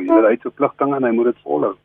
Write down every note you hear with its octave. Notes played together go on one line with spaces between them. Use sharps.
E4